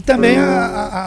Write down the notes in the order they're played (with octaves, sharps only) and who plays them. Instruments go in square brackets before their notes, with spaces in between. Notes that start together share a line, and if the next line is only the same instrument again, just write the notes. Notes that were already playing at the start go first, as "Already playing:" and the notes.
[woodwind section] C#3 [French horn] F#3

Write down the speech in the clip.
também a, a,